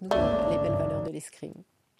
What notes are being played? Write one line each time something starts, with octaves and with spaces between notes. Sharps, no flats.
G#1 D2 A3 A#3 C#4 D4 D5
G2 C#3 F#3